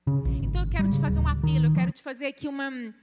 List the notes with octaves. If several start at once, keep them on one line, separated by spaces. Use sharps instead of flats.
C#3
A#1
G#1
G3
C#3
D1
D#3
F3